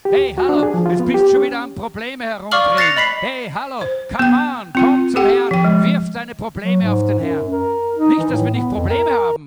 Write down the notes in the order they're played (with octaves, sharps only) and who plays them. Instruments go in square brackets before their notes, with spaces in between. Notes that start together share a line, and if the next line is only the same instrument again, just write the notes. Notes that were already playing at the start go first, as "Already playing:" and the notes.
[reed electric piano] G4
D2
F#4
D4
G#4
F3
F4
B3
G4
C#4
[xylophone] D5 F5 C#6 D6 F6 F#7
F#6 A6 A#6 C7 C#7 F7
D#5 B5 B6 C7
[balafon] C5
B3 G5
C4 F4 G5
G4 A4 F#5 G5
F3 G5
G#3
[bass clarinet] F#3
G#2
F#2
A#4
D#4
E3
A2
B3
F2
A#4